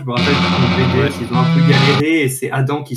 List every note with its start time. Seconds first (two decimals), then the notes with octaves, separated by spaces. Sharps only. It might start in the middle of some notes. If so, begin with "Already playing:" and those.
0.18 F#2 F3
1.34 E3
1.73 A2 G3 G#5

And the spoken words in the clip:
Je me rappelle que contre BDS, ils ont un peu galéré et c'est Adam qui